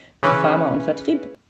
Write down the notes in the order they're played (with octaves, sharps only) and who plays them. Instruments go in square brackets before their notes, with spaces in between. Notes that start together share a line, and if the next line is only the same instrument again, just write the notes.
[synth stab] C#3 E3 C#4 B4